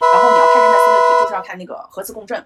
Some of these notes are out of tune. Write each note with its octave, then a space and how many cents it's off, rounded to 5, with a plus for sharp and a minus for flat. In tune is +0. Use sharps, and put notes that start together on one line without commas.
B4 -15 E5 -5 C6 -40